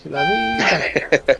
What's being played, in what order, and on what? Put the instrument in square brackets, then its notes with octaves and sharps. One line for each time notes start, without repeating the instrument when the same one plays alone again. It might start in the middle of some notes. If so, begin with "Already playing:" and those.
[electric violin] G5